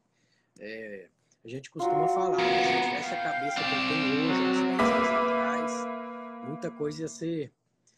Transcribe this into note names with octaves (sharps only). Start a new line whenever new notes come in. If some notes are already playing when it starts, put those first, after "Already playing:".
F#3 F4
A#3 B3
F5 G5
C4 D5
F#3 F#4
A#3 B4 E5 D6 B6